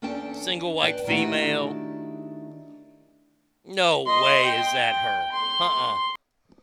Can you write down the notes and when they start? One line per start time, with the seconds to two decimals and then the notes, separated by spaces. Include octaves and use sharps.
0.02 E2 C#4 D4 A4 G5 A5
0.82 B4 D5 G5 A5
1.07 D#3 A3 D4 E4 F#4 G4
4.06 D#5 C6
4.46 G5
5.32 C6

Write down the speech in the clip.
Single white female? No way is that her. Uh uh